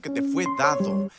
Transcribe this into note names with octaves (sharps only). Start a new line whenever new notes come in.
C#4
C6
C#5
G3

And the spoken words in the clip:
que te fue dado.